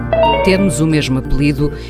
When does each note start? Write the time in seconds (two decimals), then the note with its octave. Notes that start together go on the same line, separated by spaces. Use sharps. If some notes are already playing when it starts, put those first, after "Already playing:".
0.13 E5
0.23 A#5
0.33 C#5
0.44 D5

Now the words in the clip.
Temos o mesmo apelido